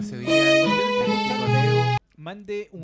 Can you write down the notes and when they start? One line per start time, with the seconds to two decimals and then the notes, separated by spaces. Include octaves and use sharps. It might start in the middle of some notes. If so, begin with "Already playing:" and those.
Already playing: G#3
0.28 E4 D#5
0.67 G#3 B4
1.07 G#3 A4
1.47 B2 G#4